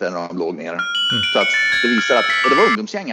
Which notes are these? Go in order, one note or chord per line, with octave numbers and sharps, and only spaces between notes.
F6
F#7
F#6
D7
C#7
A6
G#6
F6
E6
B6
D6
C7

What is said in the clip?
där när de låg ner. Mm. Så att det visar att, och det var ungdomsgäng